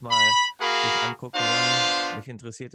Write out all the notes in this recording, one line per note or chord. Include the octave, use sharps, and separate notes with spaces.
B5
A#3 F#4 G#4 A#4 F5 B5
B3 D4 F4 C5 F5